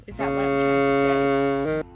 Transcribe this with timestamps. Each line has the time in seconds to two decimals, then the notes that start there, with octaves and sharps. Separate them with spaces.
0.20 C#3
1.65 D#3